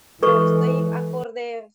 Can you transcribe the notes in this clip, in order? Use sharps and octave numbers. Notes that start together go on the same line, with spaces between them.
E3 G#3 A4 B4 C#6